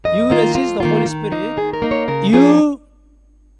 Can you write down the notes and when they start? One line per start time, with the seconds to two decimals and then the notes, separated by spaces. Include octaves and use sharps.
0.04 F2 D#5
0.30 D#3 A#3 F4
0.55 F2 F4
0.80 D#3 A#3 F4
1.06 D#3
1.31 A#3 D#4
1.57 D#3 G#4
1.73 A#4
1.82 A#3 D#4
1.91 C#5
2.08 C#3 A#4
2.33 F3 A#3 C#4 F4 G#4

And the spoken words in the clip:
You resist the Holy Spirit. You